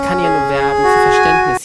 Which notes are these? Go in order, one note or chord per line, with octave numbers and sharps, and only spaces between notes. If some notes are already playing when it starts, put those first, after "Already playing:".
Already playing: C#4
G#4
G#4
F#4
G#5